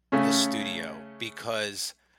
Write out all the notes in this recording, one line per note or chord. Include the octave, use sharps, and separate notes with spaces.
C#3 A3 C#4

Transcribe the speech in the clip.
the studio because